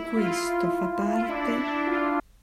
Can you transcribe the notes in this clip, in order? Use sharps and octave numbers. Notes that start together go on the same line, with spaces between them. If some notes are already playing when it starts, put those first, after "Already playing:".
Already playing: E4
F4
F4
E4
D4
E4
E4
D4
E4
F4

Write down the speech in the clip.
questo fa parte